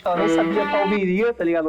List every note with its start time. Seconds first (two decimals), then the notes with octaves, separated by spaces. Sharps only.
0.14 E3
0.53 D4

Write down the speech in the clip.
que ela nem sabia qual viria, tá ligado?